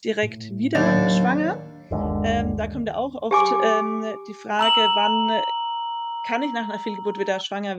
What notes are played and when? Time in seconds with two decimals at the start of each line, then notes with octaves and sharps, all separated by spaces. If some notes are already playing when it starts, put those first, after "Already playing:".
0.22 A2
0.75 D#2 F#3 D4
1.91 G1 D#2 D3 G#3
3.31 G4 G#5 D6
4.59 A#5 E6 F#7